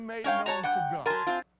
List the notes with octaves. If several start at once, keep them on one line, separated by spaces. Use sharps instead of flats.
C#4 A#4 C#5 F5 G5
F#4 C#5 A5 A#5
G2 F#5 G5 F#6
F#3 A#4 G#5 A5 C6
C4 F4